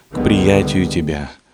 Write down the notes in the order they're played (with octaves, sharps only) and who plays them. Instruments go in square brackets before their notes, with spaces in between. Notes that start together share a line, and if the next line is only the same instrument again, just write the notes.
[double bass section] C#2 D3 D#3 G3 G#3 B3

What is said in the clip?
к приятию тебя?